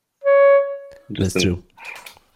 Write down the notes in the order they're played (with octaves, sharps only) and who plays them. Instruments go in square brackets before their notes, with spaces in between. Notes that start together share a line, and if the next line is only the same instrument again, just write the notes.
[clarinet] C#5